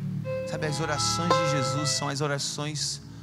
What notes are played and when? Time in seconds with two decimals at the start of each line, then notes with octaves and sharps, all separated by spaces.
0.24 C5
0.61 E4 G#4
0.95 E6
1.30 C5
1.75 E5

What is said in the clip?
Sabe, as orações de Jesus são as orações